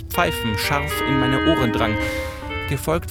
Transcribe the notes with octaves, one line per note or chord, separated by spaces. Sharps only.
A#4
G3
D#4 G#4
C5
A4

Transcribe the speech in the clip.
Pfeifen scharf in meine Ohren drang, gefolgt